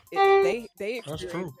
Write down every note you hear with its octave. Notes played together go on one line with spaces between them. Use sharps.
G4